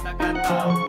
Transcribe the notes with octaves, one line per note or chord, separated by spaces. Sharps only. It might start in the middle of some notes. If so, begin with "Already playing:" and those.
D#4
F#5
F3
C#6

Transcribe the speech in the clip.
takkan tahu